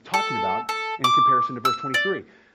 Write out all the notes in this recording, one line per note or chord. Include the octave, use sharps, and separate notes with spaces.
A4
A4
D6
E6
D5